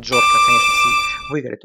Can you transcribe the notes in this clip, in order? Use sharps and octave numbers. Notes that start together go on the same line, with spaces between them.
D6 E7